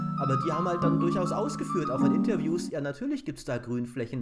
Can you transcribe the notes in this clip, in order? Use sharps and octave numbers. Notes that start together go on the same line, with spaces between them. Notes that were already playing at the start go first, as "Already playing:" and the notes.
Already playing: D#3 F#3 A#3 E6
D#6
E6
D#6
D6
C6
D#3 G#3 C#4 D6
C#6
D6
E6
D6
D#6
G3 A#3 C#4